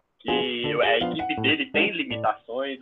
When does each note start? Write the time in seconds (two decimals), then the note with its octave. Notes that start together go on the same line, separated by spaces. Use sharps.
0.28 F3 B3 D4 F4 G#4
0.64 D3 A4
0.83 G#4
1.01 F3 B3 D4 F4 F5
1.19 F#5
1.38 A2
1.74 G#3 D4 F#4
2.10 A2 D5